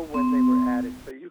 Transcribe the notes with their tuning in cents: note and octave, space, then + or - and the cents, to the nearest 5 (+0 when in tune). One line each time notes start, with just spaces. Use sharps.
B3 +35 C6 +0